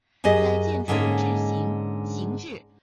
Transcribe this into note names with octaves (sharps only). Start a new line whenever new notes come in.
F#2 G4 G#4 D#5
G#2 D3 G#3 A#3 C#4